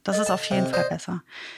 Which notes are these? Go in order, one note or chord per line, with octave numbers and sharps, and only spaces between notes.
A4 D#5
A5
C3
C5 D5 D#5